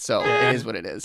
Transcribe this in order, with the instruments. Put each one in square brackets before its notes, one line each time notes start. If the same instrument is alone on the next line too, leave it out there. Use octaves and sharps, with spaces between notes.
[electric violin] G#4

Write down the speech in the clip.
So Yeah, it is what it is.